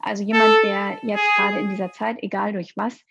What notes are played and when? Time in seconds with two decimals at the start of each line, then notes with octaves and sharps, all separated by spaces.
0.33 A4
1.16 G#4